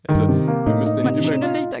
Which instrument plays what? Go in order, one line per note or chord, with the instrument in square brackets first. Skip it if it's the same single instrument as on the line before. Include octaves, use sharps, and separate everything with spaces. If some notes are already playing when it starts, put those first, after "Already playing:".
[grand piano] D#3
[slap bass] G2
[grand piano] C3
A#3
[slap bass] A2 [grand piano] D#4
[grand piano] D#4
C3
D#4
F4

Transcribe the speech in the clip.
Also wir müssen ja nicht, immer,